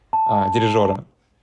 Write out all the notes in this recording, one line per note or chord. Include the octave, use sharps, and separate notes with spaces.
A5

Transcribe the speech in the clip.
а, дирижера.